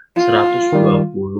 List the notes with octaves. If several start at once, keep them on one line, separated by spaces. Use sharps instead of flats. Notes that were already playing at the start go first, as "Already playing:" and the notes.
F4
D#3 G3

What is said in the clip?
120